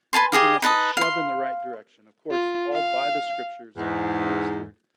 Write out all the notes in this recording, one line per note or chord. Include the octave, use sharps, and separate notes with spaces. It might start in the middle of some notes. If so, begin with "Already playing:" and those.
B4 G#5 A5 C6
G4 G#4 D#5 F5
D#4 B4 A5 D#6
F5 C6
F4
F5
E2 G#2